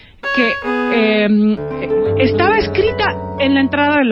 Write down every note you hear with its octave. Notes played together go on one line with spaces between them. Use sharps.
C#5
B3 G#4
D2
C4
A4
G2
G#3
F#2
B4
A#5
C#5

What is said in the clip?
que eh, estaba escrita en la entrada del